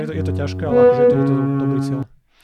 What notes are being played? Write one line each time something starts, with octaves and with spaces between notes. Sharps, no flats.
F#2
B3
C#3